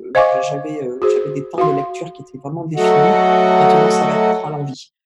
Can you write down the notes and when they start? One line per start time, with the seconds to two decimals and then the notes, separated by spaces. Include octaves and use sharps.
0.15 C5 D#5 F5 G#5 C#6 D6
1.02 F#4 G#4 C5
1.58 F#4 F5 C6
2.77 F#3 A3 F#4 A4 D#5 F#5